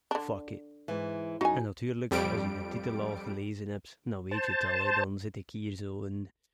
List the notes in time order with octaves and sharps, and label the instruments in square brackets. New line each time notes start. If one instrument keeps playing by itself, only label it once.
[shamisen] D3 D4
[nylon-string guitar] G#2 E3
[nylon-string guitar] F#2 D#4 [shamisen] F#4 G#5
[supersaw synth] F2 G3 D7
[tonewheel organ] C5 A5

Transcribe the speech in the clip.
fuck it. En natuurlijk, als je de titel al gelezen hebt, dan weet je het al. Hè, dan zit ik hier zo een